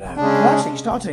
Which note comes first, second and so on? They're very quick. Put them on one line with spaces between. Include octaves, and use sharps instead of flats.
D4 C#3 G#3 C#4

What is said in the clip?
know. Well, actually, it started